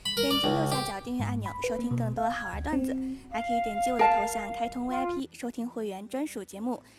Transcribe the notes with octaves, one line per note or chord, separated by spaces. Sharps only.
B5
A#4
D5
C#2
G4
G#2
B5
B4
A#3
B2
F5
G#6
D2
C4
F5
A#4 A5
F4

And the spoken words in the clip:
点击右下角订阅按钮，收听更多好玩段子，还可以点击我的头像开通 VIP，收听会员专属节目，